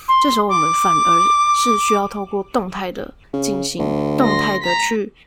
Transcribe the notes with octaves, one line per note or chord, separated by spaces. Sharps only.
C6
D6
C#3
D2
C6 A#6
A#5 B6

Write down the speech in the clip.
这时候我们反而是需要透过动态的进行，动态的去。